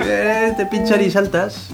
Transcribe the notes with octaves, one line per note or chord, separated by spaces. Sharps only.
E5 A5
G5
A3 A#4 E5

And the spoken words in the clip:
Te pinchar y saltas.